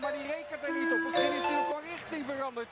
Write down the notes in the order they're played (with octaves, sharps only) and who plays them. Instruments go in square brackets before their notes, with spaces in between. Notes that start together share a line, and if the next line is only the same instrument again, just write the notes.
[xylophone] D5
[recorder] E4
[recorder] F4 [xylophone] C5 D5 F5
[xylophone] A5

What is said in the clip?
Maar die rekent er niet op. Misschien is hij nog van richting veranderd.